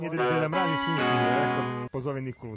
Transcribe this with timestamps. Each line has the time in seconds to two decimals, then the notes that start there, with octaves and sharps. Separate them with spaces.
0.17 B2
0.53 C#4 B5
0.98 B2 G#3 F#4 B4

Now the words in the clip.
Meni je Deda Mraz iz Finski mi je rekao, pozove Nikolu.